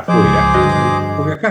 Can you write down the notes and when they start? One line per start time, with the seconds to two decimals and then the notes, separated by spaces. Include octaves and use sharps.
0.08 F3 G#4 C5 D6
0.24 C#2
0.54 G2 D3 F#4 D#5 F#6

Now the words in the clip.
afuera, porque acá